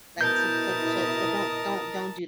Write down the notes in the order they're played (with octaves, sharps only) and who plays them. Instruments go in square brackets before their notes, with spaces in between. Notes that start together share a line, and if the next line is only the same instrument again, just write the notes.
[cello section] B2 E4 [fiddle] A#4 A5 [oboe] D#5 [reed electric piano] G6